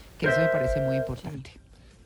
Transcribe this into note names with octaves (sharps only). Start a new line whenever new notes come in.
A#4 C5 E5